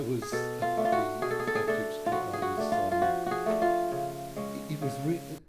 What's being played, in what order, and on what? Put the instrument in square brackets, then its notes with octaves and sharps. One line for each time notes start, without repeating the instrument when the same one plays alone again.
[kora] G#4
B2 A4
F4
A3 D4
F4
F#4
B2 G#4
A4
G#4
A4
G#4
A3 D4 A4
F4
F3 F#4
G#4
F#4
A3 D4
F4
F4
F3 F#4
F#4 G#4
A3 D4
F4
C#3
G#3 C#4
C#3